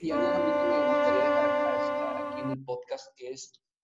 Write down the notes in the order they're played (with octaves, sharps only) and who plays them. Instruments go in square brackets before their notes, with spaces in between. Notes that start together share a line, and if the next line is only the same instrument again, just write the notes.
[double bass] C4 D4